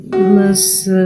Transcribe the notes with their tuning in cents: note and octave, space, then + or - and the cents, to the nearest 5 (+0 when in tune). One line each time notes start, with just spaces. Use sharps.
F#4 +25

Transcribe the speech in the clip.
my z,